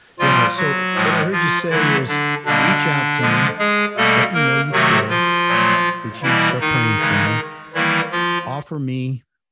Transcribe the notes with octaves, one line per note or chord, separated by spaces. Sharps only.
A#2 F3 G3 A#3 F4
F#3 F#4
A2 F3 G#3
F3 F4
D3 E3 F#3 A3 E4
D3 D4
B2 D3 G3 A#3 D4
D3 F3 G#3
G#3 G#4
B2 G3 A3 A#3 A4
A#3 A#4
C3 D#3 F#3 A3 F#4
F3 F4
A#2 F#3 A3
B2 E3 G3 A#3 E4
D#3 D#4
C#3 E3 G#3
D#3 E3 G3 A#3 E4
F3 F4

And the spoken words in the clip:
You know, so yeah. what I heard you say is reach out to me, let me know you care, that yeah. you are praying for me. Offer me